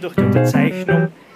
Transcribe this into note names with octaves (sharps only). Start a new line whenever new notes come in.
G#2 B2 G3
B2 D#4 G#4 C5 F5
D3 G3 A#3 C4
F#3
E3 F#3 G4